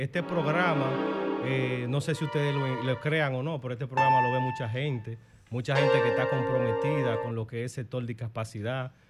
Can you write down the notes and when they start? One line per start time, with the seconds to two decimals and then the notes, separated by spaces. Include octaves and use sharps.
0.15 E3 G3 C#4 D#4 A4
2.12 A#4 D5 B5
3.97 A5
5.75 C#4 A#4 C5 D5 A5 A#5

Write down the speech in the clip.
Este programa, eh, no sé si ustedes lo, crean o no, pero este programa lo ve mucha gente, mucha gente que está comprometida con lo que es sector de discapacidad,